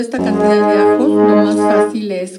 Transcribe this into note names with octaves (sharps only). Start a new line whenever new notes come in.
F#2 G#3
G#2
G#3
G#3